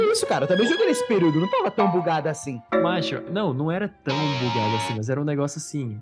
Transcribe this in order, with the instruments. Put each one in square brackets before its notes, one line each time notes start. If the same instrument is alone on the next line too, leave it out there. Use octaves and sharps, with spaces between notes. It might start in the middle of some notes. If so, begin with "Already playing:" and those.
[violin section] C#5
G#6
B4
B5
[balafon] F5 G5 A5 B5 D6
A3 E4 F#4 C#5 D5
[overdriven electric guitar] C#4 A#4